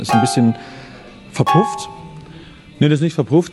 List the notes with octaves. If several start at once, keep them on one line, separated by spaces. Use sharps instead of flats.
F#4 G#4 F5 G5
G4 G#5 A5 C#6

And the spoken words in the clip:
Ist ein bisschen verpufft? Nee, das ist nicht verpufft.